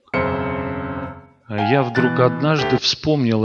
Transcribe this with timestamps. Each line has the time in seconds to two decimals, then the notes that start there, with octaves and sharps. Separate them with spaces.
0.14 E1 F#2 C#3 C4 C5 C#7
1.58 F5 G5 G#5
1.95 B2 E3 F#6 A6
2.59 D2 G4